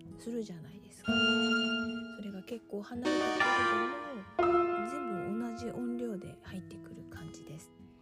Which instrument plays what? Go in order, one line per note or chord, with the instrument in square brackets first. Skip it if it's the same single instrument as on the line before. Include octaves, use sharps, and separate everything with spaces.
[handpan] A3 A#3 [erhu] F6
[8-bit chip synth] D#4 F#4 D5
[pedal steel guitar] F4 A#4 D5 [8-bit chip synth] G5 B5
[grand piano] F4 E6